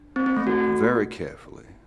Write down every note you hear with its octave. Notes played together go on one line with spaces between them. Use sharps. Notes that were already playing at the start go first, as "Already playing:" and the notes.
C4
C4
A3
F#4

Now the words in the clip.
Think very carefully.